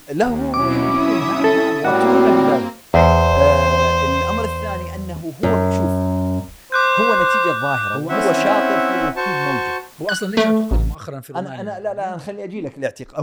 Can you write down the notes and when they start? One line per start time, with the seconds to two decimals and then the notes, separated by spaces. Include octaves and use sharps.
0.18 D#2
0.54 B2 F#3 C#4 E4 D6
0.92 E5 D#6
1.44 A4
1.85 A2 G3 A#3 C4 F#4
2.94 E2 C5
5.43 F#2
6.72 C5 D6 F#6 G6
8.08 C4 C#4 E4 E5 F#5
9.16 F#4 C5 A5 C#6
10.09 F#6
10.37 A3
10.71 A1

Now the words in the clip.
له هو يديره. نعم نعم واتهم بذلك. آه الأمر الثاني أنه هو شوف هو نتيجة ظاهرة هو وهو أصلاً- شاطر في ركوب موجة. هو أصلا ليش اعتقل مؤخرا في أنا؟ أنا لا لا أنا خليني أجي لك الاعتقال.